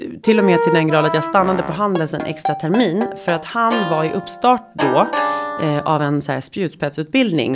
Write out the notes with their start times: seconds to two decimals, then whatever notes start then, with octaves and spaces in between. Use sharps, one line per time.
0.25 A#4
0.88 E4
1.37 C#2
1.95 C#5
2.20 D#3
2.45 G5
2.74 E4
3.01 G3
3.28 D#3
3.70 F3 G3 F4
4.79 E3 G3 D4 D#4
5.13 C#3 G3 G#3 D4